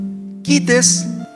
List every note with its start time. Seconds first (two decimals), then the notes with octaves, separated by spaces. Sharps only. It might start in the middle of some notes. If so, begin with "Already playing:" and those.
Already playing: G3
0.47 F3
1.06 A#3